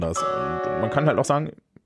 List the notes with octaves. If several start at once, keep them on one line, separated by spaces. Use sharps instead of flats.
C#4 D4 F#4 C#5 D6 E6